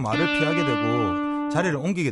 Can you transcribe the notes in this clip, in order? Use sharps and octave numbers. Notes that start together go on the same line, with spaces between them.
D4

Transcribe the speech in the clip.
말을 피하게 되고 자리를 옮기게